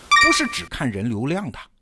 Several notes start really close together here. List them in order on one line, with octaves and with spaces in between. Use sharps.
D6 A#6 D7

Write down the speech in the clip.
不是只看人流量的，